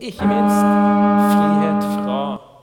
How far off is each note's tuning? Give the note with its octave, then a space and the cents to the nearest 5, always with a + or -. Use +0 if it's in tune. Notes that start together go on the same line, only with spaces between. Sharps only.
G#3 -25 D4 +35